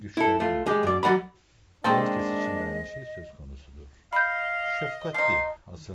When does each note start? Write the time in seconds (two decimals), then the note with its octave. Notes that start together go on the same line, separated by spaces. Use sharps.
0.17 E4 A4
0.40 A3 F4
0.66 G#3 G4
0.83 F#2 D5
1.03 F#3 D5 F#5 B5
1.84 D#3 G#3 A#3 C4 D4 A4 D#5
4.13 D#5 F5 B5 G6
5.14 F3 D#4 C6